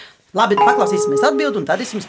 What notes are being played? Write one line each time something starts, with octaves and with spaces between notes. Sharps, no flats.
G#4 G#5 B5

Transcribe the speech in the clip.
Labi, paklausīsimies atbildi, un tad es jums